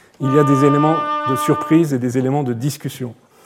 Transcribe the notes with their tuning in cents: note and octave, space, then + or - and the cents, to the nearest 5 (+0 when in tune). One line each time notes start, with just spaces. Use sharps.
D4 +30